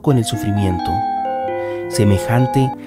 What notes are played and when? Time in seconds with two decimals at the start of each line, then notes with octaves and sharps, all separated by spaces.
0.10 F5
0.34 D#4
0.57 G#5
0.79 G5
1.02 G5
1.25 C5
1.48 F4
1.71 F4
1.93 C5
2.17 G#5
2.39 G#5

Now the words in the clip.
con el sufrimiento, semejante